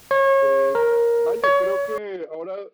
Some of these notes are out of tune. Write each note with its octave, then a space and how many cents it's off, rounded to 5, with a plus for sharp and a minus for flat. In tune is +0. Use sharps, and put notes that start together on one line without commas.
C#5 -30
A#4 +10
C#5 +25